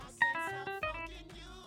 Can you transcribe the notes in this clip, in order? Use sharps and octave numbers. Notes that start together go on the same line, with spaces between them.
A#5
E4
G4
G4
D#5
E4